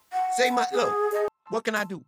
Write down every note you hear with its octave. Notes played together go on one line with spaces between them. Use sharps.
F#5
G#4
D#5